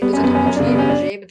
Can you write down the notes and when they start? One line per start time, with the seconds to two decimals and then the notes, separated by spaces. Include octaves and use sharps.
0.02 G3 B3
0.13 C#4
0.17 F#2
0.24 B3
0.31 F#2 C#4
0.46 F#2 C#4
0.56 D4
0.60 C#3
0.67 B3
0.75 G3 C#4
0.89 D4